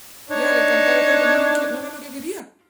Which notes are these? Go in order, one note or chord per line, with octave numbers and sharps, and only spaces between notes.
D4 D#4 C#5